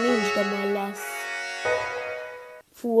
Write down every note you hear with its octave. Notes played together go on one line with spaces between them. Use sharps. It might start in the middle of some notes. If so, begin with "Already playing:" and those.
Already playing: F#4 C#5 E5
G#4
A#3 C#4 F#4
B4 D#5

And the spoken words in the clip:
nincs, de majd lesz. Fú,